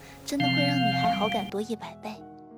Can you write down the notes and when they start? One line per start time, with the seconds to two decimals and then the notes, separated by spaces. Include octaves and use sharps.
0.40 C3 F3 C4 F5
1.13 G3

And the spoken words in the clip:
真的会让女孩好感多一百倍。